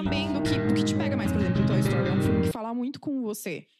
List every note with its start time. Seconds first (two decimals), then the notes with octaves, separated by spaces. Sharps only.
0.05 C2 G2
0.35 D#3
0.45 G2 A#2
0.65 G#2
0.96 C#4
1.25 F2 G#2 C#4
1.40 G2 A#2
1.55 C3 D#3 G#3
1.70 C3 D#3
1.85 A#2 C#3 G3
2.05 G#2 C3
2.16 D#3
2.25 F2 G#2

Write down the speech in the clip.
também do que, do que te pega mais, por exemplo, do Toy Story. É um filme que fala muito com você.